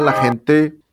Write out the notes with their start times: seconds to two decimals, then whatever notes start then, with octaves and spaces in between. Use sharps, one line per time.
0.01 D#4
0.04 C5
0.08 G4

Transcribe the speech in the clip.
la gente.